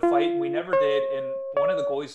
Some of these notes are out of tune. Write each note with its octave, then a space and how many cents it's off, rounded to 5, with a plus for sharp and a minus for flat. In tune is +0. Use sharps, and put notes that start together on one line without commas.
F4 -25
C#5 -45
C#5 +40